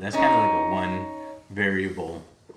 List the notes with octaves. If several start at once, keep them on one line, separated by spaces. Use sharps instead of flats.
C#4 D#4